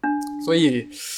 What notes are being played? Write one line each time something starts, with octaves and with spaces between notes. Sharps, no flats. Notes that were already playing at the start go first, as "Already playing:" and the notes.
D4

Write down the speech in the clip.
所以